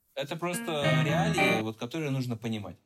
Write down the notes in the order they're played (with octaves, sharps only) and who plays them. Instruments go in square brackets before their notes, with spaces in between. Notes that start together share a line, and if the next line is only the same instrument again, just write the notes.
[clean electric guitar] A#3
A2 D#3 D#4 D#5
E2 G#2 E3
F#3 D4 D#4 G4